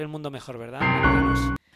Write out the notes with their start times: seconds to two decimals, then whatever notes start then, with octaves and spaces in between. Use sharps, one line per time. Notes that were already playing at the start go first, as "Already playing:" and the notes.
0.80 F#1 C3 C7
1.03 B1 C#3 C#4 C#6 F#6